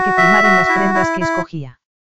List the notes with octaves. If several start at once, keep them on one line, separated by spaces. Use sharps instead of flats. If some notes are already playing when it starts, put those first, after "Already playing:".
Already playing: F#4
E5
F#4
E4
E4
E4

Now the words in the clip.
que primar en las prendas que escogía.